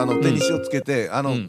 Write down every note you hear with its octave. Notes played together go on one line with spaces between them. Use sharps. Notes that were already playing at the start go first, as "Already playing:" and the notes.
Already playing: C#4 F4 G#4
A#4
C5